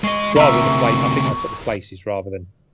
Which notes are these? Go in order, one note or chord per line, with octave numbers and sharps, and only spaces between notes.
G#3 D#5 C#6
D2 C3 A#4 E5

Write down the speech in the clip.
rather than the plate, I think I took the places rather than